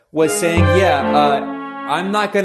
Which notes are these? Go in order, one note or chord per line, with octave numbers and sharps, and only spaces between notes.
G#3 F5
F#2 C5 D5 G5
F3 A3 D4
C#4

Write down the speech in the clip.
was saying, yeah, uh, I'm not going